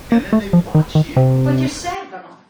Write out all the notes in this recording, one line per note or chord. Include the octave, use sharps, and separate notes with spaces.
A#3
A3
F3
D#3
D#3
C3